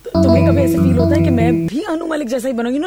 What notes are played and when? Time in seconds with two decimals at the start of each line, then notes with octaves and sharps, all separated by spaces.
0.15 F#2 E4
0.28 E4
0.36 E3
0.58 E3
0.77 F#2
0.98 F#2 E4
1.19 E3
1.40 E3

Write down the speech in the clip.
तुम्हें कभी ऐसे फील होता है कि मैं भी अनु मलिक जैसा ही बनूँगी no